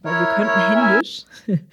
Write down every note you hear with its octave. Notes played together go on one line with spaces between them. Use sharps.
E4 A#4 C#5
E4 A#4 C#5
C#4 E4 A#4 E5 G#5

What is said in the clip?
Weil wir könnten händisch